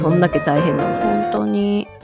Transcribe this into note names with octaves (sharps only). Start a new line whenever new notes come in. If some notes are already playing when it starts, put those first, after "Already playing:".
Already playing: F1 D#2 D#3 C5
D#5
D#5
F1 D#2 D#3 C5
F4
F4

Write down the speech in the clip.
そんだけ大変なのに。本当に、